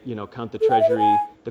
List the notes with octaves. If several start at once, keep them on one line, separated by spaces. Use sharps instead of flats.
A4
G5
E5
B4
G#5